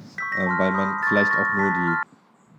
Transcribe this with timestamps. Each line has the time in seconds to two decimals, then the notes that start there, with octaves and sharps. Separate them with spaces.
0.18 C#6 E6 G6 B6
0.32 A#6
0.46 A5 C6 F6
0.75 B5 D#6 G6
1.03 C#6 F6 A6
1.17 A6
1.31 C#6 F6 A#6
1.59 A5 C#6 F#6 B6
1.88 C6 F6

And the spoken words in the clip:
ähm, weil man vielleicht auch nur die,